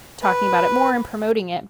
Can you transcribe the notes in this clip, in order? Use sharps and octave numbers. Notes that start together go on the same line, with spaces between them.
B4